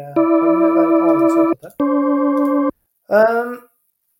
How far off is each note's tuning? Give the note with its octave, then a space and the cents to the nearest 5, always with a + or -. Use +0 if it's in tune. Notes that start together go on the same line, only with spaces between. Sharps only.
E4 +0 D5 +0
D4 -45 C5 +0